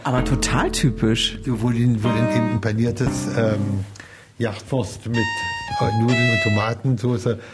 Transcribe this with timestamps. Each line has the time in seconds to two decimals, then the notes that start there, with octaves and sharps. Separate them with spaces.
0.18 E1 A3 D#4
2.05 G3 D#4 C6
3.06 C3 G3 D4
5.14 A#5
5.69 G#5
6.08 E5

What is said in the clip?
Aber total typisch. So, wo, den, wo den eben ein paniertes ähm, Jachtwurst mit äh, Nudeln und Tomatensauce,